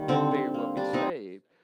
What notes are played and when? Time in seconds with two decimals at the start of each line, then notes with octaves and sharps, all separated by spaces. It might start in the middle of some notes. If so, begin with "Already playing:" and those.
Already playing: D#3 G3 A#3
0.08 D3 C4
0.31 D3
0.54 A#3
0.77 G3 D4
0.93 C4 D#4